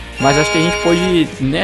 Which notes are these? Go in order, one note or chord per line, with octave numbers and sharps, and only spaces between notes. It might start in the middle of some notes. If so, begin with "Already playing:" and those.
G#3 F6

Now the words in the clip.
Mas acho que a gente pôde, né?